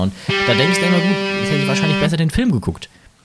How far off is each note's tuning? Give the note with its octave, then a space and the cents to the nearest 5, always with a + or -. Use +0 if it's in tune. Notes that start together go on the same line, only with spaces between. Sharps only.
G3 +0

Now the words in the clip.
Und da denke ich dann immer, gut, jetzt hätte ich wahrscheinlich besser den Film geguckt.